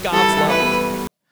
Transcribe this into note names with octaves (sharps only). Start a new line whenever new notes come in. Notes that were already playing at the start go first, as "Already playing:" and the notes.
Already playing: F#3
E3 G3 A4
A3
E3 G3
A3 B4
G3 B3